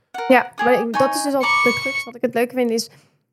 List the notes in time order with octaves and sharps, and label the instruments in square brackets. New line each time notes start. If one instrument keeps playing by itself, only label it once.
[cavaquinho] A#4 F#5
G4 G#4 D#6
D#4 G#5 C#6
[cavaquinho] A#5 B5 D6 [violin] C#6 C#7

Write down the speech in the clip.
Ja, maar ik- dat is dus al de crux. Wat ik het leuke vind is,